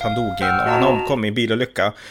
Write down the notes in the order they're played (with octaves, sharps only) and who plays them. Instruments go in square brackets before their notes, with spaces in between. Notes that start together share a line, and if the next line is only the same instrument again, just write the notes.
[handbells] F5
C5 F#5 G5 E6 F6
F#4 D#5 A5 A#5